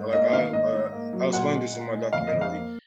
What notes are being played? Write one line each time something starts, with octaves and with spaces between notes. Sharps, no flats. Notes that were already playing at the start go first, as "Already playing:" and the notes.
Already playing: G#2
A#3 D#5
D#3 F5
G#2 D#5
G#2
A#3
F#3
A#2 F#5
G#3
A#2
G#3
F2 F5
D#5
F2
F5
A#3